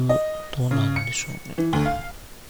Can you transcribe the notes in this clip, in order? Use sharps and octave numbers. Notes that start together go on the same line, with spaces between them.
D#5
C#3
C#7
E3
D2
F5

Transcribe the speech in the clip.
どうなんでしょうね。